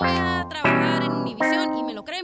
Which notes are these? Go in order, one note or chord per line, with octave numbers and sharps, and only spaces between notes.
F2 C5
B2 E3 G3 C#4 E5
C4 D#4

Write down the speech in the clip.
voy a trabajar en Univision y me lo creo,